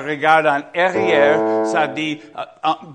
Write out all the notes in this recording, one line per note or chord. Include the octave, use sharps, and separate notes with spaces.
A2